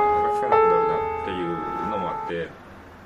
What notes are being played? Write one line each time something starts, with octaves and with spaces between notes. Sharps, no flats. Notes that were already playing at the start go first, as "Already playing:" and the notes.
Already playing: G#4
A4